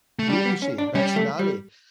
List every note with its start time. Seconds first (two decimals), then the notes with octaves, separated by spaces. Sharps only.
0.19 A3
0.29 G3 D4
0.45 B3
0.62 C#4
0.78 D4
0.95 G3 C#4
1.16 A3
1.39 G3